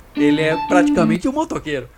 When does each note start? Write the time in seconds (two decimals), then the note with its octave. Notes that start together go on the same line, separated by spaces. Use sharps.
0.17 D4
0.37 D3
0.52 A5
0.70 D4
0.96 A2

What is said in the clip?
Ele é praticamente um motoqueiro.